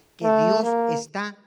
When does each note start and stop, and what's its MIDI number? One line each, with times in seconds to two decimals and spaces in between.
0.23 0.60 57
0.63 0.98 58